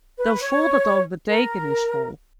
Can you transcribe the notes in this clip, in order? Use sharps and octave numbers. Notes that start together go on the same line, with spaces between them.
B4
C#5
A#4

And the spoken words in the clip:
dan voelt het ook betekenisvol.